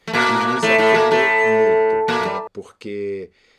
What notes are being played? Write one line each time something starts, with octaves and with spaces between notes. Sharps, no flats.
A3
A#2 A#3
A2 A3
A2 A3
A#2 A#3
A2 A3
A#2 A#3
G3